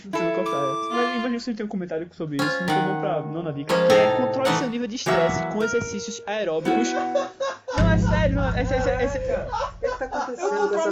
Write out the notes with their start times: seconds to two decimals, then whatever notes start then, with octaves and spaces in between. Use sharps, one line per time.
0.13 E4 A4
0.45 D6
0.92 F4
2.39 C#4 F4
2.68 D#3 F#5
3.69 F3 G#3 A#3 C#4
3.90 A2 C3 D#4 A4 G#5 A#5
4.45 E3 A3 D#4 F#5
5.06 E3 F#3 A#3 F#4 E5
5.60 A#4
6.65 B3 E4 F#4
7.78 D#1 G#1 G#2 F3